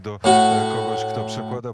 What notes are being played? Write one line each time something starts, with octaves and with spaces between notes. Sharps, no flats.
A2 F#4